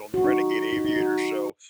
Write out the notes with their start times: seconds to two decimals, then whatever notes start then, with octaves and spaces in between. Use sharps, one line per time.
0.14 F#4
0.24 D#4
0.73 D#4
0.85 D#4
0.96 F#4